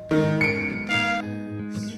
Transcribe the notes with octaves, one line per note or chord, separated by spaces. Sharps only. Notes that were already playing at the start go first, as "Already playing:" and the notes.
D#3
C#7 D7
F5